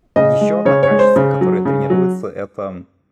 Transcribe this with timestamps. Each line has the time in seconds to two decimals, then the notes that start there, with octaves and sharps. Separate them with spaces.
0.16 C#3 D#5
0.41 G#3
0.65 C#3 C#5
0.83 C#5
0.90 G#3
0.99 C5
1.16 C#3
1.41 F#3
1.65 C#3
1.90 F#3